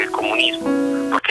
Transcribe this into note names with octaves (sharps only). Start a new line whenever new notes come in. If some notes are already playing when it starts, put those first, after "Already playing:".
Already playing: E4 F#4
E4
B3
C#4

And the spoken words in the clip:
el comunismo, porque